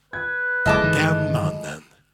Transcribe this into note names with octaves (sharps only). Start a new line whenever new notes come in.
B4 G#6
F#1 F2 G#3 A3 E4 D#5 A5 D6
G1 D#3 E3